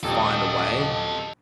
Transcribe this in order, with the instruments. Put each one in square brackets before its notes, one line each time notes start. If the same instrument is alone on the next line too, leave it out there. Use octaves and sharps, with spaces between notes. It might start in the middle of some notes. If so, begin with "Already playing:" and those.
[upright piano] D#1 [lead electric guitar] A4 D#5